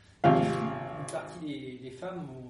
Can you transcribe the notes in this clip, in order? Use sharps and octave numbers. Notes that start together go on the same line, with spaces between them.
G#1 C3 F3 F5